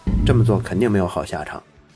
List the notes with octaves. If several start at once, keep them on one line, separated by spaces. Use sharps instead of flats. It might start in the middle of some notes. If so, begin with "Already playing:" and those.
F#3
E3
G2
A#2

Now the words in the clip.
这么做肯定没有好下场。